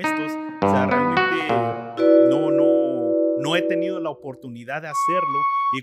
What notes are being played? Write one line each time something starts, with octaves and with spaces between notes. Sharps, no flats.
D#4
G2
B3
F#4
A#2
E4 F#4 B4 D5
C#6
C#6